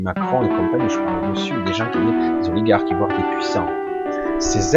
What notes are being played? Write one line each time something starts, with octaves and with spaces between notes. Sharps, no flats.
G3
F#3 F#4
E4
A3
E4
G3 D4
G3
F#3
G3
G3
E4
E4
C#4
F#4
B3 E4
F#4
D4
E4
G4
G4
D4 F#4
F#4
G4
F#4
D4
E4
F#4